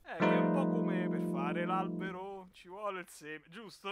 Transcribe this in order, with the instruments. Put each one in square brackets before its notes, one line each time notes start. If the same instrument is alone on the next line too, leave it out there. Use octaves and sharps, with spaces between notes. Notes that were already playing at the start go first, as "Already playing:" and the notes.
[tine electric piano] F3 G3 A3 D#4 F4 B4